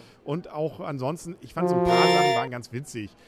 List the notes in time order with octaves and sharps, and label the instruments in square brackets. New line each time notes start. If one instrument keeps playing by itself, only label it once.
[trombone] F3 [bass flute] F#4
[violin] A#4 A6 [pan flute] F5